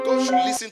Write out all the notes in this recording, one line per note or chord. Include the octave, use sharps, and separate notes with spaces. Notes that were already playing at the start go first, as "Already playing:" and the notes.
Already playing: C4 G#4
C#5 F#5